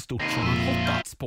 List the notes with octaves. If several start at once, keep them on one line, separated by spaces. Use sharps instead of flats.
D#2 C3 A#6 C7 D#7
F2 A#2 F4 E5 B6 D#7
F6 G6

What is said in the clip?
stort som man hoppats på.